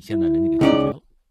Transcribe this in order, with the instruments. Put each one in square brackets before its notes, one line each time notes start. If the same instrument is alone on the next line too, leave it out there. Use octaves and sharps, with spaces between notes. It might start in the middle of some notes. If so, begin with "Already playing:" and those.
[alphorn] E4
[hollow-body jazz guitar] C#2 C#4 D5 [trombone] D#4